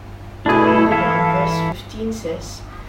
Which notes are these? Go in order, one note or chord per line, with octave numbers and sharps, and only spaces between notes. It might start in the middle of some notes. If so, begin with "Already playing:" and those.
B2 A3 D4 E4 G#4
A4
E3 E4 A4 F5